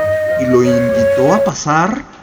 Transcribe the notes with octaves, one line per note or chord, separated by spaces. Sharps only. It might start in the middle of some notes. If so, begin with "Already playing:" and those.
Already playing: D#5
C#5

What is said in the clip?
y lo invitó a pasar